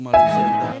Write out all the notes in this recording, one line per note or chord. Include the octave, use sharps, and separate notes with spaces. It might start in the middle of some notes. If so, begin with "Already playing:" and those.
A2 E3 G#3 D#4 E5 G#5